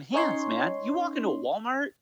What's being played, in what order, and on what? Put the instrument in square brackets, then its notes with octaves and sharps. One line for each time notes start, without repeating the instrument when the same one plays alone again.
[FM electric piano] C#4 D#4 C#5 C6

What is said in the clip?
hands, man. You walk into a Walmart,